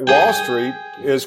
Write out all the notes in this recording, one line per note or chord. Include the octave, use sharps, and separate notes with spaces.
G#4 G5